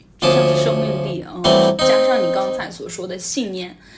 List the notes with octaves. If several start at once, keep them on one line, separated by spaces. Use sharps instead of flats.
D2 F3 C#4 A5 D6 D#6
E3 F#3 G3 A3 C4
C4 D#4